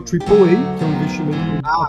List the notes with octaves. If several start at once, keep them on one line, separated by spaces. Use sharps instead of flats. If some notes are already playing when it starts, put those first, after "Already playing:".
G4
D2 D3 F#3 A3 F#4
D2 C3 D#3 F#3 B3
G#2 E3 G#3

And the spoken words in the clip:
AAA, que é um investimento Ah.